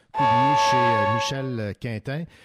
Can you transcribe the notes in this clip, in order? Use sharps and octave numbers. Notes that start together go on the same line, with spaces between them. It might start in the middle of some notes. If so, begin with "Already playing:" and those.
C#5 A5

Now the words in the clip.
publié chez Michel Quintin.